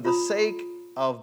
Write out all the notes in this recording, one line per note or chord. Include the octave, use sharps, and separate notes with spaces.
F4 C#5 A#5 B5 D#6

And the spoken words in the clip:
the sake of